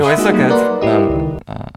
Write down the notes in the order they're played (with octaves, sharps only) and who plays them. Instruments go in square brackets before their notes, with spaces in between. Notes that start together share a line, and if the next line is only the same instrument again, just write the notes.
[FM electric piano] E5 F#5 B5 C6 D#6
G#3 A#3 D#4 F#4 G#4 D#5
F#3 G3 A#3 D#4
A#4 B4 D5 F#5 A#5 C6
E4 G4 D#5
C#2 D#3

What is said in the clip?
Jó éjszakát? Nem. a-